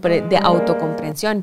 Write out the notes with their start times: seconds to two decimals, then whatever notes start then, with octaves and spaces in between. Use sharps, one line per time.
0.05 G#3
0.32 G3
0.37 G#3
0.53 A#3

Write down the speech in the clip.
de autocomprensión.